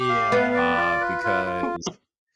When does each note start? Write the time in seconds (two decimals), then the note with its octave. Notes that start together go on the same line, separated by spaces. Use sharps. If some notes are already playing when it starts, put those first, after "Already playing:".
Already playing: G4
0.09 F5
0.32 B3 B4
0.54 D5
0.77 F4
1.01 B4
1.24 F4
1.46 F4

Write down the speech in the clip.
Yeah. uh, because